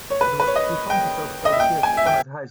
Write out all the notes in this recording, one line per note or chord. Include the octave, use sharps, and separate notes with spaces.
C#5
B4
B4
C#5
D#5
G5
D#5
E5
G5
G#5
E5
G5